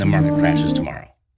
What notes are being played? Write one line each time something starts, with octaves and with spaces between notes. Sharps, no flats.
D#3
D4
D4
A#3
C4